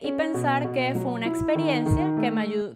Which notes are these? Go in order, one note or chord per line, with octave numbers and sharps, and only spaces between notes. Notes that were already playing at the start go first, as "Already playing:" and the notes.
C#4
B2
B2
F#3
E4
D#3
D#3
A3